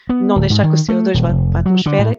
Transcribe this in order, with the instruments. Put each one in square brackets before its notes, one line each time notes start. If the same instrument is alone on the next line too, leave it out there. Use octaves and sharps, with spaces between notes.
[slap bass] B3
D1
G#2
D#3
A3
D#1
F1
F#3
D3
A2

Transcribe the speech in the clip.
não deixar que o CO2 vá para a atmosfera,